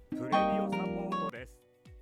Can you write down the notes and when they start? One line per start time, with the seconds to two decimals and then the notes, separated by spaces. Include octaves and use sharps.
0.12 C4 D#4
0.32 G3 A#3 D#5 G5 C#6
0.52 G3
0.72 F3 A#4
1.12 C#5